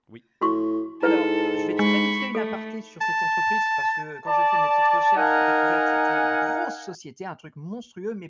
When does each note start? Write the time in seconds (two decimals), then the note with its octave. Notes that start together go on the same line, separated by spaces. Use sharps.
0.41 A2 F#4 C6 C#6
1.03 G#2 E4 A4 B4
1.79 G#3 B5 C#6
2.35 A3 A4
3.01 A5
4.28 D5 A5
5.17 D#4 A#4 F5 F#5 G#5